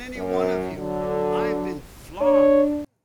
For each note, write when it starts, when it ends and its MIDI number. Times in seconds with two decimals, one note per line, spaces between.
0.16 0.71 42
0.77 1.71 50
0.77 1.71 54
2.21 2.81 62
2.21 2.63 73